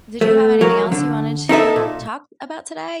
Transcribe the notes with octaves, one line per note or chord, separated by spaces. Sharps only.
A3
F#3 A#3
D3
D#4 E4 A4 E5
A#2